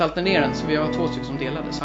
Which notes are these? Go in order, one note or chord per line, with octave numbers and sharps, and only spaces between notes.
E2 B2 A3 B3 D4 A4
B3 B4
D3 F3 B3 D4 E4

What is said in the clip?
alternerande så vi var två stycken som delade så